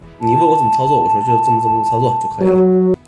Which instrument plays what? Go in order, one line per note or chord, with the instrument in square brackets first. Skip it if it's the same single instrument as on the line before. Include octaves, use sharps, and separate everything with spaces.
[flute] A5
[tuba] F#3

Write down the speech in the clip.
你问我怎么操作，我说就这么这么操作就可以了。